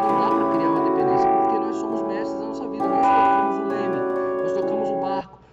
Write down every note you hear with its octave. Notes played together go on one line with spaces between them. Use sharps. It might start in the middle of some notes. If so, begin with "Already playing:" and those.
Already playing: B3 E4 G4 C#5
C#3 E3 A3 B4
E4
E4
F#4
E3 A3 C#4 G4
E3 A3 C#4
E3 G3 C#4 G4
B4
B4
B2 F#3 A3 C#4 C#5
D5
D5
C#5
C#5
C#3 E3 G3